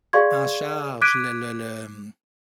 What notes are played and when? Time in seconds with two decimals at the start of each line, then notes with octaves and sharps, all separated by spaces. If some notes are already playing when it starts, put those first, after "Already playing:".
0.13 G#4 D5 F5 C6 C#6 G#6
1.01 D6 F#6 G#6 B6 D7 D#7